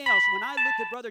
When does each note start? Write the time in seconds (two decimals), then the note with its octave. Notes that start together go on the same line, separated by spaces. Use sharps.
0.06 B5
0.57 A5